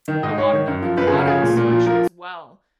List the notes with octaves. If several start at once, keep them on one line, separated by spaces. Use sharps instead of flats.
D#3
G#2 D#5
G#2 C#5
D#3
F#2
F3
F#2 B4
G#4
C#3
F#4
F3 G#4
A#2
A#2
F3
F3 A#4